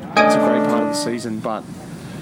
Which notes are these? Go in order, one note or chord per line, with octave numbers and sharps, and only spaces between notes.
A3 C#4 D4 D#5 G#5 D#6 D7